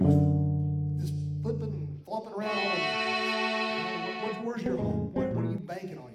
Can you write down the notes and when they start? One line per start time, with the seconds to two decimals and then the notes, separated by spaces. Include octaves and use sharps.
0.01 F#2 D3
2.44 A3 F#4
4.66 B3
4.79 F2 A2 C#3 G#3
5.16 G#2 F#3 C4
5.31 A#2 E3